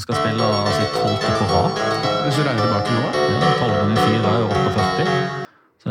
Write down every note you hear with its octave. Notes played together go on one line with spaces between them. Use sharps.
D3 A3
D2 C#6
C#6
D3 A3 A5
F#5
A1 F#5
E5
A2 G#3 A5
D6
A1 C#6
A2 G#3 G#5
F#5
G#2 E5
G#3 D4
G#2 D5
G#3 D4
D2 F#4
D3 F#3 B3 D4
D2
D3 F#3 B3 D4
F#2
C#3 F#3
F#2 F#4
C#3 F#3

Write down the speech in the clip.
skal spille sitt tolvte på rad. Hvis du regner tilbake nå, da. Ja, 12 ganger 4 er jo 48. Så